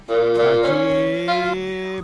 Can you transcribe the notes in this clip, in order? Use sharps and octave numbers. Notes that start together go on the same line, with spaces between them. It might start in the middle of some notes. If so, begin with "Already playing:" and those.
A#2
A#2
C#4
F4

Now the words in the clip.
Aqui.